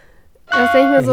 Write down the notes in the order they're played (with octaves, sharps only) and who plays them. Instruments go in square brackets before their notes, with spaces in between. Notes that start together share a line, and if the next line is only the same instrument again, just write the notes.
[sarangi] F5 [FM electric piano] C#6 F#6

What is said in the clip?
das denke ich mir so.